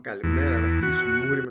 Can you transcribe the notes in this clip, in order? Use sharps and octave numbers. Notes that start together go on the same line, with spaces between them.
E2
F#4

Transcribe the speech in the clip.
καλημέρα να πουλήσεις μούρι με